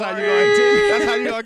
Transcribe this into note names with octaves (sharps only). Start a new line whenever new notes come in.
G#4 B6